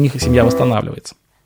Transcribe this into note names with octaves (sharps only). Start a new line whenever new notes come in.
E2 E3
E3 C4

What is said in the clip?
них семья восстанавливается.